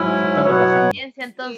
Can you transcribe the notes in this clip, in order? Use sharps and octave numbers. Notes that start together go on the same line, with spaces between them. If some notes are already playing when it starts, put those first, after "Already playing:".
Already playing: G#2 F#3 C#4 E4
B2 F#3 B3 F#4 C#5